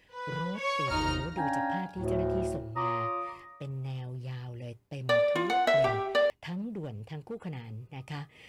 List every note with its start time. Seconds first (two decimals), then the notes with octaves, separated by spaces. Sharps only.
0.13 B4
0.58 C#5 C#6
0.90 G1 D#2 D#4 A#5 F6
1.36 C#4 D4 F5 G5 G#5 A#5
1.97 D2 A2
2.77 F4 C#5 A#5 D6 D#6
5.09 D5
5.35 F4
5.50 F#5
5.67 E5
5.84 G4
6.15 D5